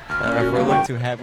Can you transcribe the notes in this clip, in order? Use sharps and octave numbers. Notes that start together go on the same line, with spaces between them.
D2 F6
C#4
C#4 F#4
G2 F#3 A#3 F5
G5 C#6